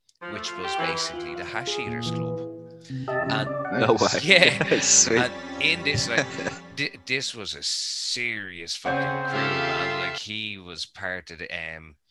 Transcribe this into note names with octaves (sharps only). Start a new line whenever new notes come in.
F3
A3
F4
G4
E3
F4
F5
G#4
A#2
E3
C3
G4 D#5 E5 A5
C#3
D5
F#5
F2 G3 C#4 A6 B6
C#3 C4 C5 C#5 F#5
C#3 F4 G4 A4 E5 F5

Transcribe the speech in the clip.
which was basically the hash eaters club. And No way. yeah, Sweet. and in this like thi- this was a serious fucking crew man like he was part of the um